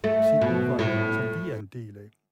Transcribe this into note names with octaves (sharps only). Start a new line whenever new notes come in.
A3
B2
A2